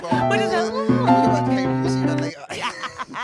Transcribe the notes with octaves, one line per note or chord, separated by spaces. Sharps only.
B2 A5
E5 G5
A3
A3
A3
B2
C4 F5 A5
B2
C4
C3
C3
D4